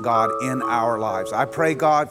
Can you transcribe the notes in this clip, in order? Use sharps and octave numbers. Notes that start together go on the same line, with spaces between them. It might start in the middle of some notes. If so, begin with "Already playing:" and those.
Already playing: E4 D#6
D#6
A4 C#5 D6 E6
E4 C#6 D#6
A4 C#5
G4